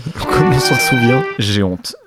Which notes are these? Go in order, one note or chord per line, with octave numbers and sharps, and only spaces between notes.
D4 F#4
G5
G4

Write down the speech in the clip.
Comment on s'en souvient J'ai honte.